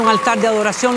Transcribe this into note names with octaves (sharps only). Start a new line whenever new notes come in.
C5 C#6